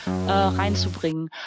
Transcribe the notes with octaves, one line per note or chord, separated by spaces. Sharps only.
F#2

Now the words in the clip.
äh, reinzubringen.